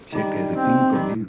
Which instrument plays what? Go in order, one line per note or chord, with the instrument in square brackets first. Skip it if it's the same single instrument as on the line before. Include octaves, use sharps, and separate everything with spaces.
[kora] D#3 G3 D4
[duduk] C4
[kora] D#3 G3 D4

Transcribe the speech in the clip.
cheque de 5 mil